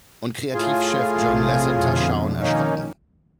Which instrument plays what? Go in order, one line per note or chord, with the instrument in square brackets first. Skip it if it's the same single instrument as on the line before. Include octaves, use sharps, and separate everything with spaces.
[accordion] A2 F4 G#4
[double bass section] A#1 C3
F2 B2 D3
[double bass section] D#3 [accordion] A#3 C#4 D#4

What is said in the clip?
und Kreativchef John Lasseter schauen erschrocken.